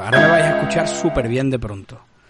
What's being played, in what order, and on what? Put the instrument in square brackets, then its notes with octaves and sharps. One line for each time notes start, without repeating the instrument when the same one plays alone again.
[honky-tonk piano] C#2 D#5 E5 G6 G#6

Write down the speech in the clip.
Ahora me vais a escuchar súper bien de pronto.